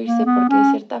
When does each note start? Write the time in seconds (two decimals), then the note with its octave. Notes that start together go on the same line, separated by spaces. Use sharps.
0.03 A#3
0.25 B3
0.49 C#4